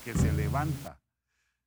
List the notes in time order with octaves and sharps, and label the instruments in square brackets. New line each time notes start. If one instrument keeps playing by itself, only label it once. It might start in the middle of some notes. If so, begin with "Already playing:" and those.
[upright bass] E2 C#3